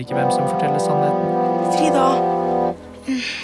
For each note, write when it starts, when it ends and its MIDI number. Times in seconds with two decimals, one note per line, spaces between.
0.08 2.70 53
0.08 2.70 55
0.08 2.70 59